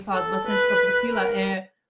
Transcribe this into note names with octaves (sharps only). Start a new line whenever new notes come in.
A4
B4
A#4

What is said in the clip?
falado bastante com a Priscila, é